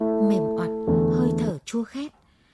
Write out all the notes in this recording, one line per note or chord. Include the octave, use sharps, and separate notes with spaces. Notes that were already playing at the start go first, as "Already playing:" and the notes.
Already playing: A3 E4 A4
E2 D3 A3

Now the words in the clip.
mềm oặt, hơi thở chua khét.